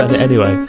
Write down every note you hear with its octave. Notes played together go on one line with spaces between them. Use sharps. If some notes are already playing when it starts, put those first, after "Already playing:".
Already playing: G#3
C#4
C#4